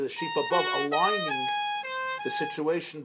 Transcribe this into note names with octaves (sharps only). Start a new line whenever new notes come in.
A#5
F#4
D#5
G#5
C5
G#5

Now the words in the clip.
the sheep above, aligning the situation